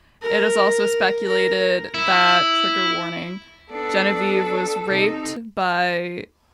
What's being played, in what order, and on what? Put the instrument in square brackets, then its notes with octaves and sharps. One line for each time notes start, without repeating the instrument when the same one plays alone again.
[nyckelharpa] A#4
A#4
[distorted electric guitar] E4
[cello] B3 D4 [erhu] A4
[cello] C3 D#4